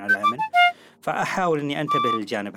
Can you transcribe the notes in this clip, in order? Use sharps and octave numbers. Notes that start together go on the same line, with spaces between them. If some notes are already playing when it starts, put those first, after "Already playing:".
G6
D6
A5
F5
D6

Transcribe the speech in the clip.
على العمل فأحاول إني أنتبه للجانب